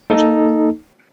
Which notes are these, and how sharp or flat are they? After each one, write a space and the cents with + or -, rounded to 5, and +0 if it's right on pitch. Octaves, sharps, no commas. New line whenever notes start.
A#3 -20 D#4 +0 A4 -5